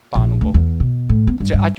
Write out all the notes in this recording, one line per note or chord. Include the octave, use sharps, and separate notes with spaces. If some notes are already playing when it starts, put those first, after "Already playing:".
A#1
D2
E2
B2
A2
B3
G2
G2